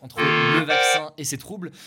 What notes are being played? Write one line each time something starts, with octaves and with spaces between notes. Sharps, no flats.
D#3 A#3 F4 A4
A#4 C5 D5 F#5 G5 D6